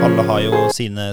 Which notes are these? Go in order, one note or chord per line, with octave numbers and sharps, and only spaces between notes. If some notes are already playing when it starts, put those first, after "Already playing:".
Already playing: C#3 F3 A#4 C#5
G#4 C5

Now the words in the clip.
Alle har jo sine,